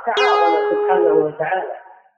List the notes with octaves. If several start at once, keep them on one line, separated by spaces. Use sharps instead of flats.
G#4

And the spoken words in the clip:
تعاظم سبحانه وتعالى.